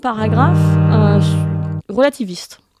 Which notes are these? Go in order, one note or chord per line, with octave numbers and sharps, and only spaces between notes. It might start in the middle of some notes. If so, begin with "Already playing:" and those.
G2 D#3